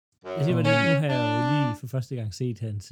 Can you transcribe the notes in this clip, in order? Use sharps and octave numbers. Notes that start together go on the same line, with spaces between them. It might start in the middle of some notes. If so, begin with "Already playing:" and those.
F#2
C#4
D4